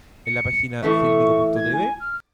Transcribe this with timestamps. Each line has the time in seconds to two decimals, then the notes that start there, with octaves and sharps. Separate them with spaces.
0.26 C#7
0.83 A2 E3 A3 C#6
1.56 G#6
1.73 G#5
2.00 F6